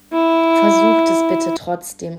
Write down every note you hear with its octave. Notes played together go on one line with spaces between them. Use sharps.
E4